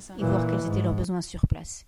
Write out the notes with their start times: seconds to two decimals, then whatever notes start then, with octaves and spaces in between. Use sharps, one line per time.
0.20 A#2 E3
0.63 G#2